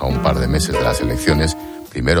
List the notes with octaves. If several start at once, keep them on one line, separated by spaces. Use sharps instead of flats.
F3 G3 A3
A4 B4 C5 D#5 A#5 B5
D#4
D#4 F4 A5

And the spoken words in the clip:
a un par de meses de las elecciones, primero